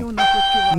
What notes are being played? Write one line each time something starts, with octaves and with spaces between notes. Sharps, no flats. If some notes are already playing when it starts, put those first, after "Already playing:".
G5